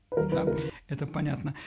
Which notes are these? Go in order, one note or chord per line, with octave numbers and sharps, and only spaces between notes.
B4
D#2 A#4
E3 B4
C#3 A#4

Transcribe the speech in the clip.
Угу. Да, это понятно.